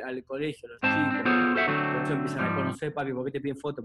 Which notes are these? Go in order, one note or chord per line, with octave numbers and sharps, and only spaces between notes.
G#2 C4 C5 A5
C4 D4
B3 F4 G#4 A4 C5 C#5
F#4 A4 C5 E5 F#5
D3 F#3 A3 C4
G#2 F3 G3